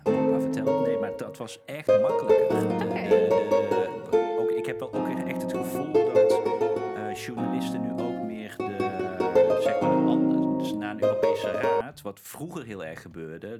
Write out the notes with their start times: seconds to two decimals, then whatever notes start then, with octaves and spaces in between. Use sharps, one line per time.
0.06 D#3 A3 C4 A4 C5
0.67 A#4 C#5
1.88 C5 D#5
2.09 A#4 C#5
2.29 A4 C5
2.50 A2 F#3 A#3 D#4 F#4
2.70 F4
2.91 F4
3.11 A4 C5
3.30 A#4 C#5
3.51 A#4 C#5
3.71 F#4 A#4
4.13 F4 A4
4.93 F#2 F3 C4 D#4
5.54 F#4
5.75 F#4
5.94 F4 A4
6.15 A4 C5
6.30 F#4 A#4
6.45 F#4 A#4
6.61 F4 A4
6.76 F#4
7.37 A#2 F#3 C4 D#4
7.98 F4
8.60 F#4
8.80 F#4
8.99 F#4
9.20 F#4 A#4
9.35 A4 C5
9.50 C5 D#5
9.65 C#5 F5
9.81 C3 D#3 F#3 C4 D#4
11.02 C5 D#5
11.23 A#4 C#5
11.43 C5 D#5
11.54 D#5
11.63 A#4 C#5